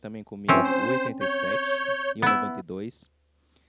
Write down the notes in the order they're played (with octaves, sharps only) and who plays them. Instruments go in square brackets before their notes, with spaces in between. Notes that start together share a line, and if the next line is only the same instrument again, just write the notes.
[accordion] G2 F3 A3 [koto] C4 C#4
[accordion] C5
C#5 G6
[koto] B3 E4